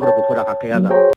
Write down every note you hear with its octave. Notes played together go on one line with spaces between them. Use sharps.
C#5 G5 A5
F#3 A#3
F#4 G#4 C5 C#5 G5 A#5